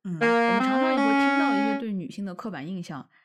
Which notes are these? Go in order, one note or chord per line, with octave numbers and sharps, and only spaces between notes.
A#3
C4
C#4